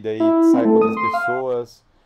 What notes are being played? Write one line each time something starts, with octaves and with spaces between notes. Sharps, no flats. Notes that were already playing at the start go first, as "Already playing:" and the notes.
E4
C4
A3
D#6
C6
F5